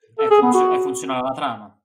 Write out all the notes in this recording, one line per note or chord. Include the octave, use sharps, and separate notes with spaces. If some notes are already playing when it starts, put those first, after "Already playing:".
A4
G#4
B3
F#4